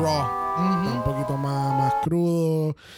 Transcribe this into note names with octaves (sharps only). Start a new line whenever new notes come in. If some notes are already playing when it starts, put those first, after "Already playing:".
Already playing: B3
G4
E4
C5
G#3
E4
C#4
A4